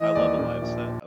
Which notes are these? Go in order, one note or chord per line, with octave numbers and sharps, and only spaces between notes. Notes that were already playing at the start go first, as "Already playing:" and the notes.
Already playing: E3 D#5
D#2 D5
A#2
A#1